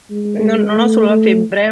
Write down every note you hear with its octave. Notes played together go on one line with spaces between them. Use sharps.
G#3
A3
A3